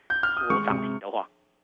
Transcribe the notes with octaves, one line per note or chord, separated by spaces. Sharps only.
G6
F6
D#6
G#3 C#6
C3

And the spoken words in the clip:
说涨停的话，